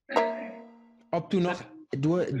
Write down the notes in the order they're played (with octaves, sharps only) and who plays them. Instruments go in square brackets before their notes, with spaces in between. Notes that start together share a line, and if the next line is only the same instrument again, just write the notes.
[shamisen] A#3 E5 A#5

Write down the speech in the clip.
Ob du noch, du,